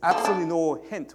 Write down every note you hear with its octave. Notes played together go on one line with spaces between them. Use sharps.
F3
A#3
D4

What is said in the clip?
absolutely no hint